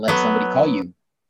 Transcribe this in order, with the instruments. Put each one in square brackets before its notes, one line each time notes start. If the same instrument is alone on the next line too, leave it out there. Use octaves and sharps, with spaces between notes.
[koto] F#3 B3